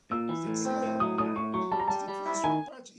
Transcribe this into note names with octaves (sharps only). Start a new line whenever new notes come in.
A#2 E6
E3
A2
C4
A2
F#3 D#6
A2 D#6
A2 C#6
F#3 C#6
G3 A5
A#5
G3 A5
G3
E4
D#3 G#5